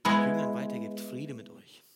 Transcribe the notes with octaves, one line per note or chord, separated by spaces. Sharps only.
G#3 B3 E4